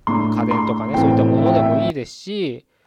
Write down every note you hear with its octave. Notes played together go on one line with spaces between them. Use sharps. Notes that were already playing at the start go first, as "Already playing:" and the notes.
A2 A3 D4 C6
C6
A1 A2 E3 C4 E4 G5
E5
G5
E5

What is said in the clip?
家電とかね、そういったものでもいいですし、